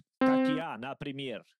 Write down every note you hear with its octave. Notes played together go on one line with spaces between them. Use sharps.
C4